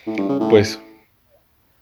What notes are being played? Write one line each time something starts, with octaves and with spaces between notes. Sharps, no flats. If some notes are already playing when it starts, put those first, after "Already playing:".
A2
G2
C#3
A2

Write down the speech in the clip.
pues